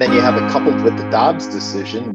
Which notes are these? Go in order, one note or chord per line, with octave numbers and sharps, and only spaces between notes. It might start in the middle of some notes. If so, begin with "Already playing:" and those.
G#2 C4 D#6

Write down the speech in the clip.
then you have it coupled with the Dobbs decision,